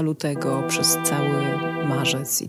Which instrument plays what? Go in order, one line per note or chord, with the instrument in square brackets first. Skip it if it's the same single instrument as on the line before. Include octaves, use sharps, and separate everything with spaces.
[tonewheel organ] E3 B3 [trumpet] G4